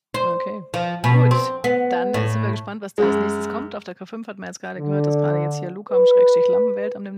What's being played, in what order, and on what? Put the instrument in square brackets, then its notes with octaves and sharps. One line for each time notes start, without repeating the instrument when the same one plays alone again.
[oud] C5
F3
B2
C4
B3
A2
[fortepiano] F#2 G#3
[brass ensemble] D3
B4